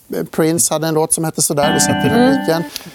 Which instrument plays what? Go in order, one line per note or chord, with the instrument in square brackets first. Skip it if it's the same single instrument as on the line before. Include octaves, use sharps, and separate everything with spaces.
[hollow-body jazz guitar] E2 D3 [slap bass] G3 C4 [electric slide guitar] D4 [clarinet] G5